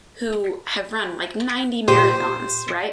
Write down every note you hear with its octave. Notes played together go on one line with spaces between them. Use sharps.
A#2 G4 C5 D#6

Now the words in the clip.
who have run like 90 marathons, right?